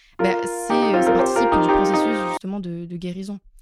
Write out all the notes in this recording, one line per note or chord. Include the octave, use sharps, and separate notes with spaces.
F4 A#4
D#4 G4
D#4
C4 F4
F4 A#4
G4 C5
F4 A#4
D#4 G4
D#4 G4
D#4